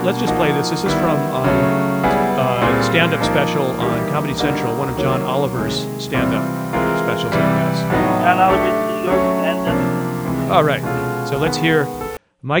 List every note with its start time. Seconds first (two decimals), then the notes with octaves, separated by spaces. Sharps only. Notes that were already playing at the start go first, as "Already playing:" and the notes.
Already playing: B2 G3 A#3 D4 F#4
0.27 F3 A#3 D#4 F#4
0.86 D#3 G3 B3 E4
1.44 C#3 F#3 A3
2.03 G3 B3 E4 G#4
2.62 A#2 G3 C4 F4 G#4
3.21 F3 A#3 D#4
3.79 E3 G3 A#3 D#4 G4
4.37 D3 G3 A#3 D#4 F#4
4.97 D#3 F#3 A#3
5.55 C3 D#3 G#3
6.14 C3 E3 G3 C4 F4
6.73 E3 G#3 C4 F4 A#4
7.32 C3 E3 G3
7.90 A2 F#3 B3 D#4
8.49 A3 D4 G4
9.07 F#3 A3 C#4
9.66 C3 F3 A#3 D4
10.25 C3 E3 G#3
10.83 B2 G#3 C#4 F4 A4
11.42 D#3 G#3 B3
12.01 A4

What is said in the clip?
let's just play this. This is from um, uh, stand-up special on Comedy Central, one of John Oliver's stand-up specials, I guess. John Oliver's New York stand-up special. All right. So let's hear my